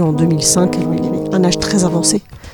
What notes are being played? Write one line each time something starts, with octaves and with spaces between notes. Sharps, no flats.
G#2 D#3 B3
B3